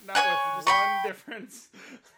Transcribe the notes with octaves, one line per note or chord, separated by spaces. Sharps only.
C#5 E5 G#5 F#6
G5 B5 C#6